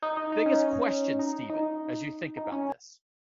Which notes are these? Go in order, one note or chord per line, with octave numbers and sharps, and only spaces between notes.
D#4
D#4
D#4
C#4
D#4
D#4
D#4
C#4